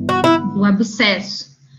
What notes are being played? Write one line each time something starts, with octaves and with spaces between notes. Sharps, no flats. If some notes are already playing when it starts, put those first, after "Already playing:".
Already playing: G1 G2 E3
F#4
E4